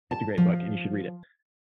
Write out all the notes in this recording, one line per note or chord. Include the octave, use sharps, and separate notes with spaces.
A5
F3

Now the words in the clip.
It's a great book and you should read it.